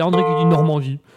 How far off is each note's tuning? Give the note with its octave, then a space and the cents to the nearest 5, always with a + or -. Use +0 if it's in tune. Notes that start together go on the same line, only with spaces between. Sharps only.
A4 +25 F5 +35 C6 +25